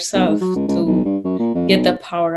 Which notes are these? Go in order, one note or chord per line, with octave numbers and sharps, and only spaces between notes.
B1
G#2
F#3
C#2
C#2
B1
G2
F#2
A#2
F2
B1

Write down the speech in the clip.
self to mm-hmm. get the power